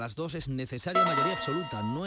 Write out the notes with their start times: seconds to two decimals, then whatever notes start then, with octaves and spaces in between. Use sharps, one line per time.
0.95 E5
1.06 A#5
1.17 A#5